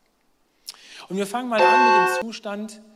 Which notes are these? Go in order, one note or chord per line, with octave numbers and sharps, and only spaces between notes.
F#4 C5 A5